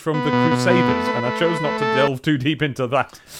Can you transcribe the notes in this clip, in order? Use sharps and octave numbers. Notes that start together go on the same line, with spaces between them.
B3
B2
B2
B3
A3
B4
A3
B4
A3
A4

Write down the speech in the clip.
from the Crusaders, and I chose not to delve too deep into that.